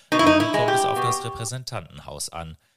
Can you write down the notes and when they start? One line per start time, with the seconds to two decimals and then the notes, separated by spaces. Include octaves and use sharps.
0.12 B2 D#4
0.19 E4
0.27 D#4
0.40 E4
0.54 G#3
0.68 G4
0.96 B2